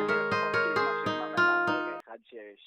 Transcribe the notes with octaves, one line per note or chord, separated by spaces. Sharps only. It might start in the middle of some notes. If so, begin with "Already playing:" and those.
Already playing: D#3 G#3 D#4 G#4
A#4 C#5
C5 D#5
A#4 C#5
G#4 C5
D#4
F4
D#4